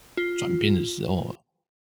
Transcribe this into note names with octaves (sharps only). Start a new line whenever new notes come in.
F4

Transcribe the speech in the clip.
转变的时候。